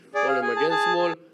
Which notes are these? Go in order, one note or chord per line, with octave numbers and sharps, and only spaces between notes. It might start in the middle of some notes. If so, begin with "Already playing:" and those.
G#4 D5
F5
G#4 G#5
A5
G#4 A5
G#4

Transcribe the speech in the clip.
או למגן שמאל,